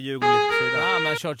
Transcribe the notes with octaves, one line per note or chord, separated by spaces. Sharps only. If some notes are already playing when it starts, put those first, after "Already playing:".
G#4
A#4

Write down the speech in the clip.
Djurgården lite på sidan? Ja, men kört